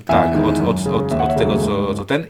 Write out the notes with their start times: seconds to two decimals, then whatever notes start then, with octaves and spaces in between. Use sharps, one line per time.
0.09 E2 E5 G#5
0.34 D#3 G#3
0.60 F#2
0.85 C#3 G#3
1.11 D#2 E5
1.20 F#5
1.29 C#5 E5
1.36 C#3 F#3 A3
1.62 G#2